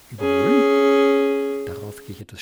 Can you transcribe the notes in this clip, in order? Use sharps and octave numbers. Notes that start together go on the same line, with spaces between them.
C#4 G#4